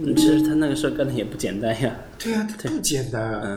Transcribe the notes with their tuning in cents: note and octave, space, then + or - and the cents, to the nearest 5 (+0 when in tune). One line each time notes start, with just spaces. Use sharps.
D#4 -15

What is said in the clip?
其实他那个事儿干的也不简单呀， 对呀、他不简单啊。